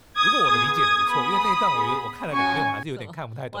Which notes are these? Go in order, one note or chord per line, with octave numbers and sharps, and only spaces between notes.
D#6 G#6
B3 G#4 D#6 G#6
D#6 G#6
B3 G#4 B5 D#6
B3 G#4
C#4 F#4 G#5 C#6